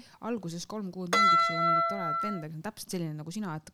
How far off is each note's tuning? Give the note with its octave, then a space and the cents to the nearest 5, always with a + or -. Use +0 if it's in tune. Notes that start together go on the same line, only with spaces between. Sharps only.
E5 +35